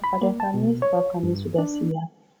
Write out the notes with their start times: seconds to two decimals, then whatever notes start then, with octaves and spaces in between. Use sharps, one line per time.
0.04 B5
0.22 A#3
0.40 A5
0.54 B2
0.82 C#5
1.23 G2
1.58 D4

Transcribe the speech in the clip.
kepada kami sebab kami sudah siap.